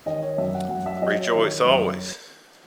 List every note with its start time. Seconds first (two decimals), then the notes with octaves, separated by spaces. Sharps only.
0.06 D#3 D#5
0.22 C#5
0.38 F#2 E5
0.54 F#5
0.69 F#2 F#5
0.86 E5
1.02 F#3 D#5
1.17 C#5
1.34 D#3
1.65 F#2